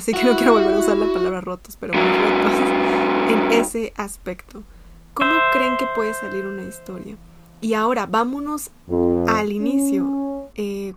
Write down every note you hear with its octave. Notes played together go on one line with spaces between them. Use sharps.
E4 F#4
G#2 F#3
C5 E5
F2
C#4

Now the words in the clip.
sí que no quiero volver a usar la palabra rotos, pero muy rotos en ese aspecto. ¿Cómo creen que puede salir una historia? Y ahora vámonos al inicio, eh,